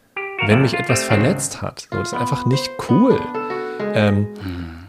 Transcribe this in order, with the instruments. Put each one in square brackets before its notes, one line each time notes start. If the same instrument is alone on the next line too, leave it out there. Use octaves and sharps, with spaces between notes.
[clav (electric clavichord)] G4
F#4 A#4 F5
C2 F2 A#2 A3 D5 A5
F4
G3 A3 C4
G#1 C#2 C#3 C4 D4
[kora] F4
B3
C5
B3
D4
A4
F#4
G#3
D#5